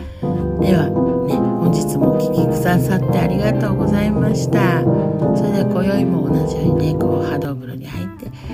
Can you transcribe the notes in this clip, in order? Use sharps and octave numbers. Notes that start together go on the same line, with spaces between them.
G1 G2 F3 B3 F4
G2 D#3 G3 B3 F4
C2 C3 F3 B3
B2 G#3 C4 F4
D2 D3 G#3 D4 F4
D#2 D#3 G3 B3 D#4
F1 D#2 D#3 G#3
F1 F2 D#3 B3
F1 D#2 D3 G3 D4
C2 B2 G#3 D4
G1 G2 F3 G#3 D4
F1 F2 D#3
C2 C3 D#3 B3 F4
G#2 D#3 G3 D4
D2 C3 F3 G#3 D4
B2 G#3 D4
F2 C3 F3
F2 D#3 B3
G#1 G2 D#3 B3 F4
G2 D#3 B3 F4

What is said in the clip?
ではね本日もお聴きくださってありがとうございました。それでは今宵も同じようにねこう波動風呂に入って